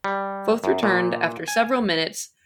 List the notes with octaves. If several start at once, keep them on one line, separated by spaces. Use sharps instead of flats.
G3
F#2
A#2
G#5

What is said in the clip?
Kvothe returned after several minutes